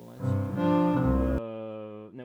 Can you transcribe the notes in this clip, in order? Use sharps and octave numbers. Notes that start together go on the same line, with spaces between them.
G2 C3
F3 D4
C2 C3